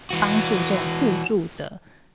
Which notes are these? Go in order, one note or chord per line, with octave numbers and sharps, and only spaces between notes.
E3 F#4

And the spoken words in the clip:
帮助、这种互助的。